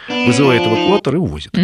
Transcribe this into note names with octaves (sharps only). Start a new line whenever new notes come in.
B3 D4
C#4
F3 D4
D#4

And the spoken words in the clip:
вызывает эвакуатор и увозит угу.